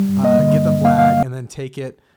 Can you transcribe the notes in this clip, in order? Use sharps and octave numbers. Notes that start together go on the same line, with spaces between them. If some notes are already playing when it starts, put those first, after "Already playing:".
Already playing: G3
G2
A#3 D#5
D3
G2
G2
A#3 F5
F5